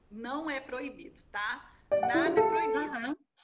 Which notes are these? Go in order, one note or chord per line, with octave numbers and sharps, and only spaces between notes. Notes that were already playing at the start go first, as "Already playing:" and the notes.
D5
F#5
E4
F4
A4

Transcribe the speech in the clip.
não é proibido, tá? Nada é proibido. Uhum.